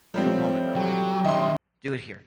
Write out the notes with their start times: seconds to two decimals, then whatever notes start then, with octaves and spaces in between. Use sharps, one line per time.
0.14 A2 F3 G3 C4
0.76 F#3 G4
1.24 D#3 C#4 E4 D#5 C6